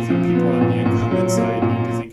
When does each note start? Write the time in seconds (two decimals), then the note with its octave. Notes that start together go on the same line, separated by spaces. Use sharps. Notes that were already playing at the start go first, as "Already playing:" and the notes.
Already playing: A#2
0.10 F3
0.35 B3
0.61 A#2
0.86 A#2
1.11 F#3
1.37 A#3
1.62 A#2